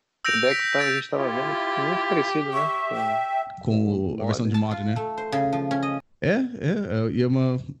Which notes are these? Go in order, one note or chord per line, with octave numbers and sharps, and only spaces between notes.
E6 G6 A#6 D7 F7
B6 D7
G6 A6 D7
E4 F4 G4
E5 C#6
G5
A5
F4
A3
C5
C#3
F3
C#4
D#5